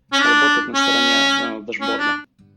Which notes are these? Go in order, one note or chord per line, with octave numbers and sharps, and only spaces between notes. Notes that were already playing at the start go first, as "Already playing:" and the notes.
C#4
D4
C#4
C#4
D4